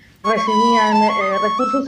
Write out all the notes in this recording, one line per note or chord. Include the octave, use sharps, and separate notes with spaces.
C#6
C#6
B5
A5
C#6
D#6
C#6
E6